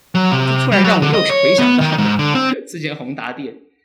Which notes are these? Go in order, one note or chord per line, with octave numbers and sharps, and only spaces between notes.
F#3
C3
G3
F#3
D3
D#5
C#5
B3
D#3
G#2
D3
C4